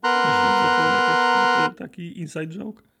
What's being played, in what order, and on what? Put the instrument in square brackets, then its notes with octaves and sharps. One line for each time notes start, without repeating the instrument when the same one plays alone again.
[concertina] B3 A#4 A#5 C6 F#6